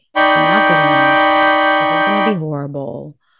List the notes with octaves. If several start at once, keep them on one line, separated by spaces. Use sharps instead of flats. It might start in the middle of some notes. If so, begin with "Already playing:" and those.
D#4 D5 G5 B5 C#6 G6